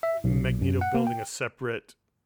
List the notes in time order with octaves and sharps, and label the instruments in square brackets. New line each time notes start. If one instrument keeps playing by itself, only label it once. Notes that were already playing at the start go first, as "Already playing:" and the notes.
[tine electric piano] E5
B1
F#2
F#5
A#3
G5